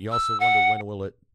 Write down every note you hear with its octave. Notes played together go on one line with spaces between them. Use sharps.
E6
F#5